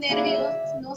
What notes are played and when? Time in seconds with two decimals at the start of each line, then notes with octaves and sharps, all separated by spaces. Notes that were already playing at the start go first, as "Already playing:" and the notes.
0.09 A#3 D4 E4 F#4 G#4
0.27 E5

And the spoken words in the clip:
nervios, no